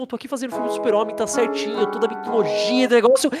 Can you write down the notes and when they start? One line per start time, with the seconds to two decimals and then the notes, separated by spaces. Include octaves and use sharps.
0.52 E3 G#3
1.33 C#4 D4 G#4 A4
1.74 G3 F#4
2.26 D#3 G#3 B3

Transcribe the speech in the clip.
eu tô aqui fazendo um filme do Super-Homem, tá certinho, toda a mitologia do negócio,